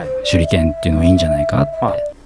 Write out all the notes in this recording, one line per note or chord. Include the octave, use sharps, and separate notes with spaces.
C5
D5
E5
E5
D5